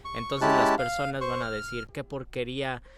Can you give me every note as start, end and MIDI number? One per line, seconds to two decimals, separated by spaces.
0.05 0.40 85
0.41 0.75 56
0.41 0.75 61
0.41 0.75 64
0.41 0.75 67
0.41 0.75 81
0.41 0.75 90
0.78 1.10 77
1.21 1.42 72
1.21 1.42 85
1.42 1.83 89